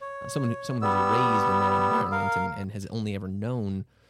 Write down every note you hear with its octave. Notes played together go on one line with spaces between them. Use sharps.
C#5
G3 B3 E6
A#4 F5